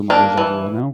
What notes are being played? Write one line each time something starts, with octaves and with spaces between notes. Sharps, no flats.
A#3 D4
E3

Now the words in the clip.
o Mário já viu ou não.